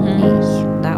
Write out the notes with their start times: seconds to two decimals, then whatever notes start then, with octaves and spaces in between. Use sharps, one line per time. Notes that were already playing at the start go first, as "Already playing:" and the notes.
Already playing: A#1 G#2 D#3 G#3 C4
0.21 G#2 D#3 G#3 C4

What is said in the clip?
над ней. Да.